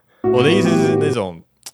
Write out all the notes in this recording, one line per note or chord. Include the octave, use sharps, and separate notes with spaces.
A2 F#4
F#3 B3 E4
A2 G4
F#3 B3 E4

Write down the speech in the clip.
我的意思是那种，